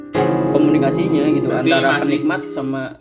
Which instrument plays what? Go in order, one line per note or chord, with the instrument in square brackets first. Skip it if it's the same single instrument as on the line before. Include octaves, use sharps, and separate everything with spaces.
[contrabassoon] G#1 [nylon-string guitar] C#3 F#5 [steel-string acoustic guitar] E3 F3 [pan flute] G#4